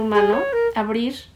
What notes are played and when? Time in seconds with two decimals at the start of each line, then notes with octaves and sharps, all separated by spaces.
0.14 G#4
0.32 C#5
0.52 A#4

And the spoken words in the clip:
humano abrir